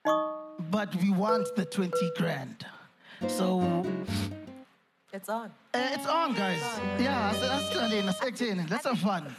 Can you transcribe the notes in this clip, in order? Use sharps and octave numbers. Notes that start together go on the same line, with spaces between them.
D#4 D#5 C#6 D#6
B4
B4
A#3 B3 D#4 F4 C5
C4 D#4 A4 C#5
C#3 F#3 G#3 D#4 E4 F#4
E2 G2 F#3 A3
D#4
C4
C#4
A#4
F#2 G3 B3
D#5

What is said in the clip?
but we want the 20 grand. So It's on. uh, it's on, guys. It's on. It's yeah, as- let's have fun.